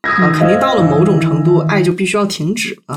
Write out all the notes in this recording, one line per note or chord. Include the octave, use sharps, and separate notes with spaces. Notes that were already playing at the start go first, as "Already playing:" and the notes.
D#6 E6 G#6 A#6
C5 D#5 F5
D#3 E3 E6